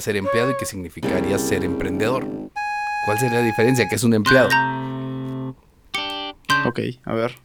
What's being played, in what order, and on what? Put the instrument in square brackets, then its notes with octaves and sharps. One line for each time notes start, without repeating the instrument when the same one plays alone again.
[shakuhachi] C#5
[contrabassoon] C2 [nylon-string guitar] C#3 G3 A#3
[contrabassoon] G#1
[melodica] G#5
[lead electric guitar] C3 A3 [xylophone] C6 F#6 G6
[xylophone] A#5 G6 A#6
[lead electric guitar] D4 G4 [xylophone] C#7
[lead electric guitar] C#3 D4 [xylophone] C6 G6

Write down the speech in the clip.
ser empleado y qué significaría ser emprendedor. ¿Cuál sería la diferencia? ¿Qué es un empleado? Ok, a ver.